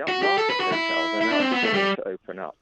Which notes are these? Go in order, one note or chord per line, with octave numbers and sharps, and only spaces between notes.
F#4
G4
A4
B4
F#4
E4
E4
D4
C4
B3
A3
G3